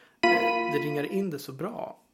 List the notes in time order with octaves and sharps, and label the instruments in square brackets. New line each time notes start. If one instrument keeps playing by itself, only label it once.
[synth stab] A#3 F4 B5 B6 D#7